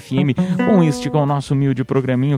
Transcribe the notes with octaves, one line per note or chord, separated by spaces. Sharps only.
F#3
F#3
B3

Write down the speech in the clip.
FM, com este é o nosso humilde programinho